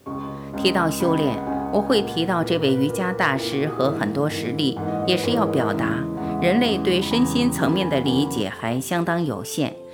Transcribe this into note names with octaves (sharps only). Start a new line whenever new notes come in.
C#2 C#3 G#3 C#6
C#2 C#3 G#3
C#2 C#3 G#3 B5
F#5
C#2 C#3 G#3 G#5
G#5
A#2 A#3 F#5
A#2 A#3 B4
A#4
B4
A#2 A#3
A#2 A#3 E4
F#4
G#4
G#2 E3 A#3 E5
G#2 E3 A#3
G#2 E3 A#3 F#5
D#5
C#5
B4
G#2 E3 A#3 A#4
G#4
A#4
E2 C#3 E3 G#3 E5
E2 C#3 E3 G#3 F#5
E5
F#5
E2 C#3 E3 G#3
B5
E2 C#3 E3 G#3 A#5
E2 C#3 F#3 A#3 B5
B5
G#5
F#5
E2 C#3 F#3 A#3 G#5
B5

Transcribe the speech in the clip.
提到修炼，我会提到这位瑜伽大师和很多实例，也是要表达人类对身心层面的理解还相当有限，